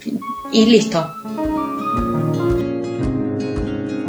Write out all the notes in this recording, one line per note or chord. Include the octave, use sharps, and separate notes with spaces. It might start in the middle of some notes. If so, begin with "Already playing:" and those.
C#6
C#4
A3
E6
A3
D#4
D6
D#6
D#3
F4